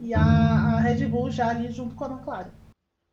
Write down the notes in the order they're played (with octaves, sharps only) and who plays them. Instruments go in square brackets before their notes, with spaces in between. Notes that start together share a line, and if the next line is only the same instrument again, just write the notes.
[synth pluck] E2 G2 D3 D#3 A3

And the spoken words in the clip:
E a, a, Red Bull já ali junto com a McLaren.